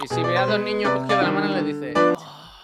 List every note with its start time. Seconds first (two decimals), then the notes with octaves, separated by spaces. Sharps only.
0.10 B2 G#4
0.24 D5
0.36 C5
0.48 G#3 B3 B4
0.84 C3 B4 D5
1.09 D5 F5
1.21 D#3 G3 D4
1.58 D3
1.95 F3 B3 D4 B4 D5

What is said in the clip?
Y si ve a dos niños cogidos de la mano, le dice,